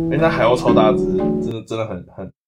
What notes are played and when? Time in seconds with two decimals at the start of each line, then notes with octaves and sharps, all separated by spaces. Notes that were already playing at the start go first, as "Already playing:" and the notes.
Already playing: E3
0.18 D3 A3 E4 B4 D5
0.68 D3 F#3 G#3 D4 F#4 C#5
1.19 E3 A3 D4 G#4 D5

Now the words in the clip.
哎，那海鸥超大只，真的真的很很